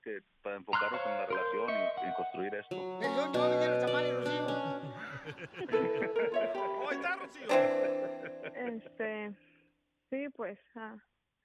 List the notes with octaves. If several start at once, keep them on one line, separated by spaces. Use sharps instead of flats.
A#5 C6 F6 F#6
C5 C#5 F5 C#6
A#4 C6 G6
D#5 E5 C#6
F#5
F#3
C#4
B2
D5
D4
C#4
E4 A4 B4
A#4
F4 C#5 E5
G4 B5
C#4 F#4 C#5
E3 C4 D4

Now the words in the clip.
Que para enfocarnos en la relación y en construir esto. ¿Pero dónde va a venir los tamales, Rocío? ¡Oh, ahí está, Rocío! Este, sí, pues, ah,